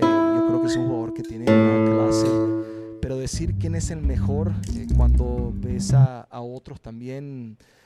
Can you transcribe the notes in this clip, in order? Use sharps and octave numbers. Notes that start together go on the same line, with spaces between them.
E4
A2
A1
G2
D3
C#2
G2
F3
A#3
B1
D2
G1
G3
C3